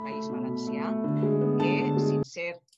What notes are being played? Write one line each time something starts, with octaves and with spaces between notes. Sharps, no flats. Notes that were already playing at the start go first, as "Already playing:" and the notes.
Already playing: A3 B5
A3
B2
B2
A3
A3
D3
G#3
B3
D3 A5
D3
G#3